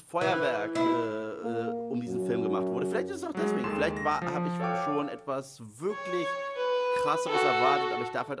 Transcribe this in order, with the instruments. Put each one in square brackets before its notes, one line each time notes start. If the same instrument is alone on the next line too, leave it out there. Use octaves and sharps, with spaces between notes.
[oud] E3
E4
[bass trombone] A#3
F#2
[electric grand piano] F#3 G#3
D#2 G#3 A4 C6 E7
A#6
F3
A4 C#5 F5 G5 D6
[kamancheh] C#5
B4
F#4 A4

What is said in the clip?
Feuerwerk äh, äh um diesen Film gemacht wurde. Vielleicht ist es auch deswegen. Vielleicht war, habe ich schon etwas wirklich krasseres erwartet, aber ich darf halt